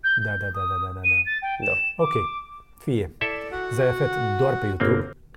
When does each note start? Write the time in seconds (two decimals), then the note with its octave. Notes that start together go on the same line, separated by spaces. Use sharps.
0.03 G6
0.19 G6
0.54 D#6
1.04 D#7
1.25 A6
1.42 G5
1.62 E7
1.98 D6
3.21 E4 A4 D5 E5
3.52 F#4 F#5
4.80 G1 A#3 C4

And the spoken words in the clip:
Da, da, da, da, da, da, da. Da. Ok, fie. Zayafet doar pe YouTube,